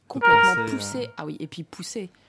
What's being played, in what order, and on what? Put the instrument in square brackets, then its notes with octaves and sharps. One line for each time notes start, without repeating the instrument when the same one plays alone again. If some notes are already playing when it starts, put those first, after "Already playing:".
[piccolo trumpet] A#4